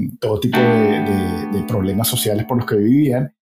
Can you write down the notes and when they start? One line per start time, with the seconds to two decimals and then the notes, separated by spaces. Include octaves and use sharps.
0.53 A3 B3 D4 F#4 G4